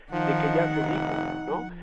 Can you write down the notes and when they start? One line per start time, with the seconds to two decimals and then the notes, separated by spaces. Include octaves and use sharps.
0.12 D#3 F3 D#4 F#5
0.78 F1